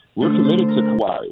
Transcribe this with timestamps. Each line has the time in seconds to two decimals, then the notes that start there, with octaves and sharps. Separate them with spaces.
0.22 D3 A3 D4 C5
0.45 C5
0.69 A#4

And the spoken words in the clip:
we're committed to Kawhi.